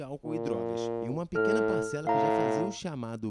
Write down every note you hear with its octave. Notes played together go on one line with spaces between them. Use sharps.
A#2
A2 A4 F6
A2 F5 A#5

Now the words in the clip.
álcool e drogas. Em uma pequena parcela que já fazia o chamado